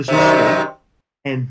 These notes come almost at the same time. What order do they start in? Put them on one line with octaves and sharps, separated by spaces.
C3 D#3 F#2